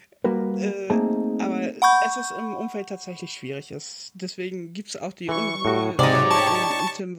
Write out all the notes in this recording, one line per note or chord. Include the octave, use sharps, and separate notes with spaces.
G3 A#3 F#4 A#4 B4
A3 A#3 C4 D#4 G#4 A5
F#5 B5 C#6 G6
E3 C#6
A2 F#4
G#2 C3 D#4 G4 C#5 D5
A5 C#6